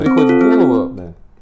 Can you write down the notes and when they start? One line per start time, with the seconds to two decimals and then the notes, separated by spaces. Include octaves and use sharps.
0.06 C4
0.18 A4
0.29 F4
0.41 C4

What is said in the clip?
приходит в голову, да.